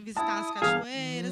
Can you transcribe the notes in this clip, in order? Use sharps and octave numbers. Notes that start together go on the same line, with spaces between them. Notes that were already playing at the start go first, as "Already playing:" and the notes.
E4 A5 D#6
E2 G2 G#4 F5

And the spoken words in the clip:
visitar as cachoeiras,